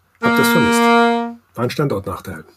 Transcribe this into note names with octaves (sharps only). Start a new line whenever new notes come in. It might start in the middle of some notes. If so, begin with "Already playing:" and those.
A#3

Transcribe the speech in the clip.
habe das vermisst. War ein Standortnachteil.